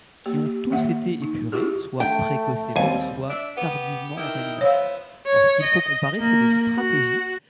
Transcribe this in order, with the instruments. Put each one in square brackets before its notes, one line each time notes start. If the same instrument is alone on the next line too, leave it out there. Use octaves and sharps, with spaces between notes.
[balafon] A#3 G4
G4
D#3 A#3 E5 F#5
D#4
E4 F4 G4 G#4
[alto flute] A3 [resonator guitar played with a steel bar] G5
[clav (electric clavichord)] D#2 G#5 [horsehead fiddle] G3 C4
[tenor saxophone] D4 [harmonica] E5
[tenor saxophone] B3 [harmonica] G4
[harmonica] D#3 G5 D#6 [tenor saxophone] E4
[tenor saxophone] F3 [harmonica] B3 E5 [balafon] C#5 F5
[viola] C#5
D#5
A#3
F#4